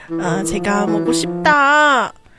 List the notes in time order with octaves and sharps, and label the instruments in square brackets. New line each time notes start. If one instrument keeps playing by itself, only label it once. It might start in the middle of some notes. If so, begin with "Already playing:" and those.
[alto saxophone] E3
D#3
E3
F3
F#3
E3
E3
F3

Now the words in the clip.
呃这个蘑菇西达